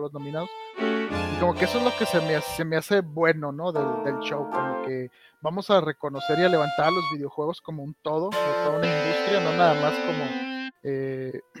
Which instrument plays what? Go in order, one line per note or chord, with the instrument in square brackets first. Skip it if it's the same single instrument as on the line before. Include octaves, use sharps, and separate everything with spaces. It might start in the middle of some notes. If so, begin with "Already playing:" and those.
[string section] A4
A3 C#4 F#4 G4
F2 G#3 D4 F4 G#5 A5
B4 C5 D5 E5 G5 A#5
[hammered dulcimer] D#3 A3 A#3
C4 F4 G4 A4
[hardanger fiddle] F5
C#6
[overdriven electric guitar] F3 [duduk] A4 [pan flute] D5
[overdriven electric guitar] B3 [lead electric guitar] C4